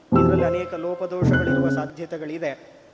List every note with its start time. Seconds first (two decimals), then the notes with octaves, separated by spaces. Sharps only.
0.12 F2 B2 E3 G4 E6
0.38 C5
1.22 F1 E2
1.33 F#6
1.47 C#3 C4